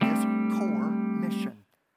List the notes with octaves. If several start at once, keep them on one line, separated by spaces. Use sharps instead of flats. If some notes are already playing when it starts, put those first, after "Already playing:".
G3 A3 C4 D4